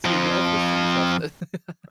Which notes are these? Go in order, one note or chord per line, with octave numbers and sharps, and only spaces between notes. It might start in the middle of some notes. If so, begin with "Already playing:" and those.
F2 F3